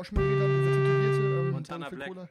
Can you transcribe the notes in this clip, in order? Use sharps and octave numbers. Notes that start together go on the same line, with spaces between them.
C#3 G4